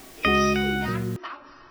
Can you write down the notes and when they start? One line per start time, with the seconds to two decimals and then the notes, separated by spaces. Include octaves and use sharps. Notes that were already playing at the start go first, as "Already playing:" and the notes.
0.25 C#2 C#3 G#3 F#4 D#5
0.56 F#5
0.86 A#2 F#3 A#3